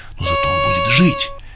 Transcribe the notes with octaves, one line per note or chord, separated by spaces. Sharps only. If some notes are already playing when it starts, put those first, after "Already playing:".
C#5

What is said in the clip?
но зато он будет жить.